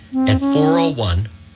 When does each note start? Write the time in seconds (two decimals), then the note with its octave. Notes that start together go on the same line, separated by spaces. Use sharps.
0.13 C4
0.40 C#4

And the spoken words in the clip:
at 401